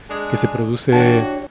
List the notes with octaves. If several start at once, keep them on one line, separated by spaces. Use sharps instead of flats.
G#3 D4 G#4
E3 D4 F#4 G4 C#5 A5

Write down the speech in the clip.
que se produce